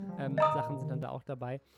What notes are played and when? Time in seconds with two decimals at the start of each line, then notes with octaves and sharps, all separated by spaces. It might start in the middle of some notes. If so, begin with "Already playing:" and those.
Already playing: G3
0.09 F3
0.24 D#3
0.38 D3 D#5 A#5 D#6
0.52 A#2
0.67 C3
0.81 D#3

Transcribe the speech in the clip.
ähm, Sachen sind dann da auch dabei.